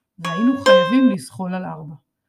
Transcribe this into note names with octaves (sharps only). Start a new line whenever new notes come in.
C#5
C5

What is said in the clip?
והיינו חייבים לזחול על ארבע.